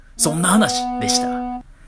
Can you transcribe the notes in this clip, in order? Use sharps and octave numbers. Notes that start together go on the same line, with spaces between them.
A#3
A#3
B3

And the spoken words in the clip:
そんな話でした。